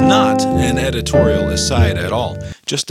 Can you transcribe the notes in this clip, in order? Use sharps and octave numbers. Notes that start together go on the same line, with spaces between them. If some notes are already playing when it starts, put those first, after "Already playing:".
Already playing: G#2 F3 G#3 C4 D4
D2 D3 F3
D#2 D3 F3 G#3 D4
G2 D3 G3 A#3 F4